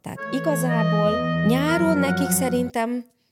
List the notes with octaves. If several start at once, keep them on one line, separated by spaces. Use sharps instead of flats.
E3 A3 C#5
D#5
E2
F#2 F3 F#3 A#4
F#5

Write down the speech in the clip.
Tehát igazából nyáron nekik szerintem